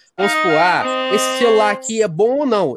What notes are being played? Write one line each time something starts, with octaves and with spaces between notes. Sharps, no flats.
D#4 F5
D#5
F5
F5
C4 D#5
D#5
C#5
C5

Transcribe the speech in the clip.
Vamos supor, ah, esse celular aqui é bom ou não?